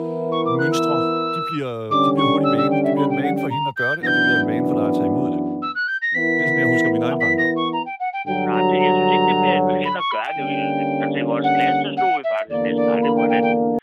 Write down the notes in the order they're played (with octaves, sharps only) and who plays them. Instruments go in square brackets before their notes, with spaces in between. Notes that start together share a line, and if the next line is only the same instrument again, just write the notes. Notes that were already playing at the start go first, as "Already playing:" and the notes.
Already playing: [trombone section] E3 B3 E4 A#4
[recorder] C#6
D6
F#6
E6
[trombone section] D3 G3 C#4 [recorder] D6
[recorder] C#6
E6
E6
G5
E5
B5
G5
F#5
G5
A#5
G6
[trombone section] F#2 E3 B3 D4 [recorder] G6 A#6
[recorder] E6
F#6
G6
A#6
[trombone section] E3 B3 E4 A#4 [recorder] B6
[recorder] B6
A#6
C#6
A#5
G5
F#5
G5
[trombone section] G2 D3 F#3 [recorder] G5
[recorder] A#5
A#5
B5
C#6
B5
G5
[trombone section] D3 G3 A#3 C#4
[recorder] F#5
F#5
E5
[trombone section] E2 D3 A#3 D4 [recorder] D5
[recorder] D5
B5
G5
G5
G5